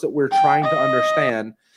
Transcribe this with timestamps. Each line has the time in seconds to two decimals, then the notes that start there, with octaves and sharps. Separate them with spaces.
0.32 G5
0.64 D#5